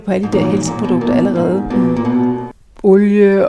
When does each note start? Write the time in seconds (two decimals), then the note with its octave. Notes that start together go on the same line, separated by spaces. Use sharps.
0.23 G#2
0.33 A#2 E3 G#3 D#4 F#4 C#5
0.50 G#2
0.67 A#2
0.84 B2
1.01 A#2 B3 E4 A#4
1.36 G#2
1.70 A#2 B3 F#4 B4
1.97 A#2
2.05 B2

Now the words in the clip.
på alle de der helseprodukter allerede. Mm. Olie